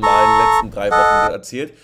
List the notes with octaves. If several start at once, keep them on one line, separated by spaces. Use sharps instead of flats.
A4 A#5 C#6
A4 D#5 F#5